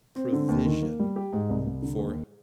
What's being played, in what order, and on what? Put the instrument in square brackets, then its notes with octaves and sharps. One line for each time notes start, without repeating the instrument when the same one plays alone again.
[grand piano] C4
D3
D#2
D#3
A#3
G3
G4
G#2
C2
C2
D3
D#2